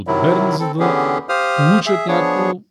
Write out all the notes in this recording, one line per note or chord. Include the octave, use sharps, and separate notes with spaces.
C3 D#3 F#3 E4
C4 A4
D3 E3 B3 C#4 G4 G#4
G4 C5 F5 D#6 F6
G#4 E5
F3 B3 D4 G#4 C#5